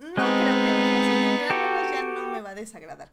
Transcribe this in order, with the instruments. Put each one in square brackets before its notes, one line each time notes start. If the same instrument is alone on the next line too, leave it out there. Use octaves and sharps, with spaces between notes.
[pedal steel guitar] G#3 C4 D#5 [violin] B3 D#4
[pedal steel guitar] F#4 G4 A4